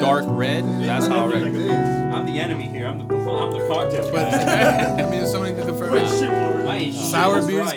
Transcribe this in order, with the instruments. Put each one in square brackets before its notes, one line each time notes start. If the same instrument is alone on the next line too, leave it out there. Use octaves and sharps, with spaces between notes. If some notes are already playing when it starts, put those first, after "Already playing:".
Already playing: [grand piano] F#3 B3 D4
B2
F#3
G3 E4
B2
C#2 F#4
C#2
A2
A2
A2 G4
B4
A4
A2
B4
C#2 C#5
D5
B2 G5
F#5
C#2 G5
F#5
E5
G3
D5
A2 B4
B3
A2 G4
G4
A2 F#4
F#4
C#3
E3
E3 D4